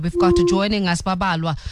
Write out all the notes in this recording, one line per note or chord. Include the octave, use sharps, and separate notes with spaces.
F4